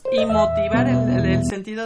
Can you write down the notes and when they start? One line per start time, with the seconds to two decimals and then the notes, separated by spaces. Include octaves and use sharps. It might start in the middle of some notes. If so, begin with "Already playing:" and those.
0.05 C5
0.18 D#5
0.30 E2 E5
0.73 B2 G3 B3
1.17 E2